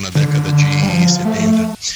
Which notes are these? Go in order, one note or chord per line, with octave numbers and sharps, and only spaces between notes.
D3
D3
G3
F3
A3